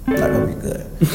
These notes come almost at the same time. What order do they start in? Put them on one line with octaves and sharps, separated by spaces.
C4 A4 D5 F#4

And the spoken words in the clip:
not gonna be good.